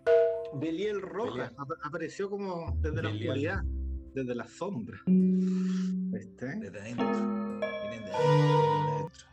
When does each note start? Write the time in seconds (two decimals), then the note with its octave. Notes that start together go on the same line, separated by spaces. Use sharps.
0.07 A#4 E5
2.68 D#2
2.93 G#2
3.56 C2
5.07 F#3
6.98 G#3 B3 A#4
7.62 D#5
8.14 D3 A#4 B4 A5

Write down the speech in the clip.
Beliel Roja. Belial. Ap- apareció como desde la oscuridad, desde la sombra. ¿Viste? Desde adentro. Vienen de adentro, vienen de adentro.